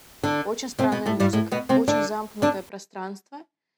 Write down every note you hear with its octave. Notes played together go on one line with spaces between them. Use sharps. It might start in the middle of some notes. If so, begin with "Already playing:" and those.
D3 D4
C3 C4
B2 B3
A2 A3
G2 G3
A2 A3
B2 B3
C3 C4
D3 D4
D3 D4